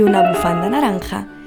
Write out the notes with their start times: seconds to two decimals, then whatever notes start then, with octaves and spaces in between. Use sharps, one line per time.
0.07 F#4
0.16 F5
0.25 E5
0.34 G#4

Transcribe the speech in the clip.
una bufanda naranja,